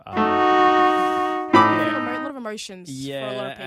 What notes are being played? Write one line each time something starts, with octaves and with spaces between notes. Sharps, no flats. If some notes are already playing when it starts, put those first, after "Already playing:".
A3 D#4 F#4
A2 D#4 B5 D6